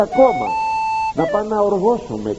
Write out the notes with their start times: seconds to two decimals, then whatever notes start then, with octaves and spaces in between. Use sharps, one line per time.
0.12 F#5
0.47 A5
1.18 E5
1.29 D5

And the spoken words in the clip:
ακόμα να πάμε να οργώσουμε